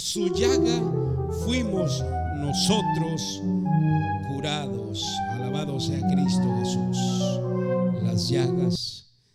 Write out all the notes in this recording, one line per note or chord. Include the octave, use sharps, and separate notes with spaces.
F4
F#4
E2 G4
E4
E3 F4
F#4
G4
C3 G#4
A4
E2 G#4
G4
E2 A4
B4
E3 C5
C#5
C3 D#5
E2 F#5
F#5
G2 F#5
F5
F#3 G5
G#5
D#3 A5
G2
G2
F#3
D#3 G#5
G2
G2
G3
E3
G2
G#5
G2 G5
G3
E3
G2
F#3 F#5
F5
B2 A#5
A5
F#3 G#5
B2
F#3 G5
E5
B2 D5
C#5
F#3 C5
B2
F3
A#2
F4
F3 F#4